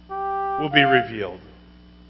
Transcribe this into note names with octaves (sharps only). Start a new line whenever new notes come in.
G4
F5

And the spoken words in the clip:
will be revealed.